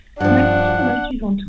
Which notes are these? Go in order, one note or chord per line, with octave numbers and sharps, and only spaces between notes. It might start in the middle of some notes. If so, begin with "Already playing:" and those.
G2 F3 D4 F#5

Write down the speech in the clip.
ma question est la suivante.